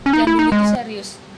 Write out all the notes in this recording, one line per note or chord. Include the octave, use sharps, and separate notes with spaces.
C#4
D#4
E4
D#4
G#3